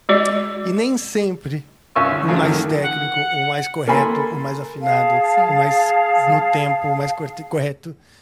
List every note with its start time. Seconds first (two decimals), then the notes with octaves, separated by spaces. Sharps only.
0.09 G#3 F#4 D5 D#5
1.95 C2 C#4 F4 C#6 E6
2.11 D3
2.28 C#3 F3 F#3 A3
2.43 D#2 D#3
2.82 F#5
3.88 A#3 A4 G#5 B5 C6
4.81 G#4 F5 A5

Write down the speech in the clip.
E nem sempre o mais técnico, o mais correto, o mais afinado, Sim. o mais no tempo, o mais correto,